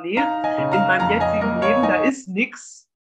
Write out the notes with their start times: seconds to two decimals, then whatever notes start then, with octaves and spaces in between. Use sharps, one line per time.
0.16 D#4 F5 A#5
0.44 D#5 G#5
0.58 C#3
0.72 F5 A#5
0.99 F2 F5 A#5
1.20 D#5 G#5
1.41 A#3 A#4 D#5
1.62 C#5 F5
1.82 D#4 D#5 G#5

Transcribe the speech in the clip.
nee, in meinem jetzigen Leben, da ist nix,